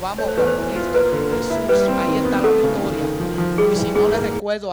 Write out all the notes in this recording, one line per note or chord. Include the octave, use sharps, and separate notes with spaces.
A3 C#5
C5
E2 B4
C5
E3
F4
A#3 B4
D3
A#3
E4
G3 B4
C4
D#3
B3
A3 A4
C#3
D#3
D#3
F3
F3
G3 G#4
E3
G#2 G#4
A#3